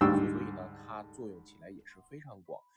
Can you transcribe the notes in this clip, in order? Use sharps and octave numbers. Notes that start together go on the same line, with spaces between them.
D2 G#2 G3 G5 C#6 E6